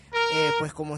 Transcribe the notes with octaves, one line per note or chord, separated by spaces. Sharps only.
A#4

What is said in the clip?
Eh, pues como